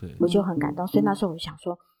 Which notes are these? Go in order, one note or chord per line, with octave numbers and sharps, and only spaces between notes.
F3
D3
D3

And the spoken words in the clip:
我就很感动。所以那时候我就想说，